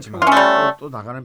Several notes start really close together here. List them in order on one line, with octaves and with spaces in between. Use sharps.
F4 C#4 A3 G3